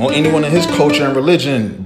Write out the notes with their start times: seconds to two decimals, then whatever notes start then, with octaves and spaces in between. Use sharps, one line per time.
0.09 D4
0.24 A#3
0.56 E4
0.69 D4
0.89 D5